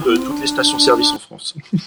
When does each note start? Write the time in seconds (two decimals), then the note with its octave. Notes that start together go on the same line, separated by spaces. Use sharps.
0.05 B3
0.18 C4
0.31 D4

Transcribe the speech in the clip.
de toutes les stations-service en France.